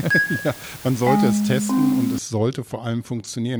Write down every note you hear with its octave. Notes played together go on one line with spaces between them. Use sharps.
G#6
G#3
C4